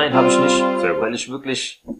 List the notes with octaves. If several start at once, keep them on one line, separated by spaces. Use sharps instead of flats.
G3 C4 F4 C5